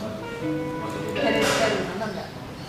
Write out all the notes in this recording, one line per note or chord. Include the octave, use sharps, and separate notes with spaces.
A#4
D3 D#4 B4 C#7
C#4 D4 C#5 D5 F5
C#4 C5 D#5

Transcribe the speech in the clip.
Hereditary, nonton gak?